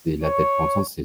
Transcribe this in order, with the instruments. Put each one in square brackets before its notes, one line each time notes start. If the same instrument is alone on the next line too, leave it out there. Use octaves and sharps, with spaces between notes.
[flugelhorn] C#5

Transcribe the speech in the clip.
la tête pensante, c'est